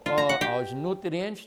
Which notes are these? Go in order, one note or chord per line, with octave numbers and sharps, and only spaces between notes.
F4
A#5
F#5
G4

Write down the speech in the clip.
os nutrientes